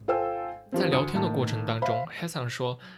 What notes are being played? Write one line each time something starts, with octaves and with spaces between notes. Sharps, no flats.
F4 A4 C5 G5 G#5 E6
G2 F3 C4
D2 G#5 D#6 C#7
A2 D#3 A#3 A5
C5 E5 F5 B5